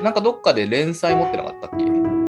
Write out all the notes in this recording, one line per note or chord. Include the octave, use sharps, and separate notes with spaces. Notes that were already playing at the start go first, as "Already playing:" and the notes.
Already playing: G#4
F#4
E4
E4
E4